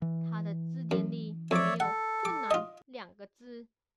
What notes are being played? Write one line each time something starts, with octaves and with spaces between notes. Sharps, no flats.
E3
F#2
F2 C#5 D5 E5 D6
A4 F#5
D6
F4 D#5